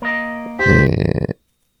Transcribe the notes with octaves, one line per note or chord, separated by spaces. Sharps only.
A#3 D#5
G4 C5 B6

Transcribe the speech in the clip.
Eh,